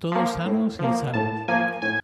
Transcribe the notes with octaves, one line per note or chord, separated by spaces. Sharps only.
F3 A#3
A2
F3 A#3
A2 A5
F3 A#3 G#5
A2 G#5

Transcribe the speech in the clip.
todos sanos y salvos.